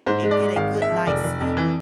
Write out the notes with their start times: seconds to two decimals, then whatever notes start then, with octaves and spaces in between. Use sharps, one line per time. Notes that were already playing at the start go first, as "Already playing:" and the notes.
0.07 G#2 C5
0.23 G#3
0.31 D5
0.40 G#3
0.56 G#1 F5
0.73 G#3
0.82 E5
0.90 F3
1.07 F1 D5
1.24 F1
1.40 F2
1.57 E3